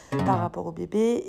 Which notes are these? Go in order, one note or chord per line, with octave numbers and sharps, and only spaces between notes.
C#3
F#2
C3
A2